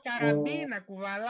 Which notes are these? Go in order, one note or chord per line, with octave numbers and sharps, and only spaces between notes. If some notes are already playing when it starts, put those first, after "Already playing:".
D3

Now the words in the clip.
καραμπίνα, Καλά,